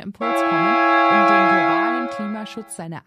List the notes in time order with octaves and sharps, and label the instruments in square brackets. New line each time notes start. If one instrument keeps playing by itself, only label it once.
[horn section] E4 C#5 F5 G5 G#5